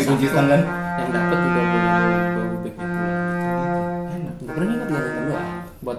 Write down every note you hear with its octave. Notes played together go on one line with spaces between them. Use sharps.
D#3
F3
F3
F3
D#3
D#3
F3